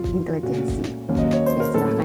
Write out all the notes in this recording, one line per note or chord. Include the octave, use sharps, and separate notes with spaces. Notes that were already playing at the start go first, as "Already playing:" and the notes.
Already playing: F2 C3 F#3 F4
A#2 A3 C#4 F#4
D#2 D#3 F#3 A#3 C#4
D#5
C#5
C5
A#4
A2 F#3 A#3 C#4 A4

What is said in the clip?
intelijensi. Ya, silahkan